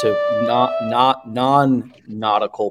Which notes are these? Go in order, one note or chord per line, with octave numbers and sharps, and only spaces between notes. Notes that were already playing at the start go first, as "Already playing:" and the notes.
Already playing: D5
E5